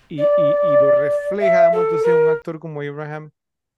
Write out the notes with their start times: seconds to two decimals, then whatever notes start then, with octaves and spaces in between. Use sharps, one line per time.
0.18 D5
1.40 E5
1.72 A4
2.03 A#4